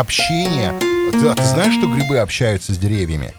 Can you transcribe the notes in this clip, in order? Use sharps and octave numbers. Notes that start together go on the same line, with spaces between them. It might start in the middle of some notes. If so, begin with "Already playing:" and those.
F5
F#3
F4
A#3
C3
A#3
F5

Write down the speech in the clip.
общения. Ты, а ты знаешь, что грибы общаются с деревьями?